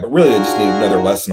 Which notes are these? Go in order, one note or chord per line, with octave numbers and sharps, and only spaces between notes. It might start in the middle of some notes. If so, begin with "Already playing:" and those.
D4 D#4 F4 F#4 G#4 A#4